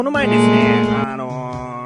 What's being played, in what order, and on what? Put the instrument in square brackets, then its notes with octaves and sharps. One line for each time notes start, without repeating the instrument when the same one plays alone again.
[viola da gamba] A#2 G#3 A3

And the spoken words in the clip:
この前ですね、あのー、